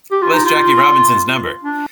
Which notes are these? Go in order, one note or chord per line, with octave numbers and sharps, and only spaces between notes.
G4
F4
D#4
F4
D4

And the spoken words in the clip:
Well, that's Jackie Robinson's number.